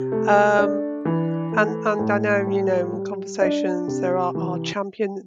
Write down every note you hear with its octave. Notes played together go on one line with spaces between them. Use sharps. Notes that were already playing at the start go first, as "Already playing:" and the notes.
Already playing: C3
A3
D4
E3
A3
A2
G3
G3
D4
C3
E3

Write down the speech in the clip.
um, and and I know you know in conversations there are, are champion.